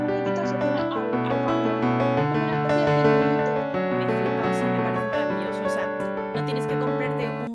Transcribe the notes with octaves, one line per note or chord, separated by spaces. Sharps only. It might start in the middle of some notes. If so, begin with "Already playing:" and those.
Already playing: B2 G3 D4
G4
G3
B2
D4
E4
A3
B2
C#4
E4
A3
B2
C#4
D3
A3
D3
D4
D3
A3
D3
D4
C#4
F#3
B2
A3
C#4
F#3
B2
A3
C#5
D4
G3
A4
C#5
D4
G3
A4
D3
A3
D3
C#4
D3
A3